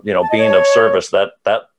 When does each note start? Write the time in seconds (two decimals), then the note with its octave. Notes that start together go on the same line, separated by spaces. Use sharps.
0.22 A5
0.30 D#5
0.38 C#5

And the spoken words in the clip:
you know being of service that that